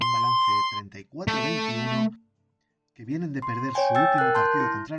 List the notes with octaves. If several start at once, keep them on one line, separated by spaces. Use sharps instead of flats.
C6
A3
C6
C#5 G5 G#5
G5 E6 A6
A#4 F#6
A5 C6 G6
E4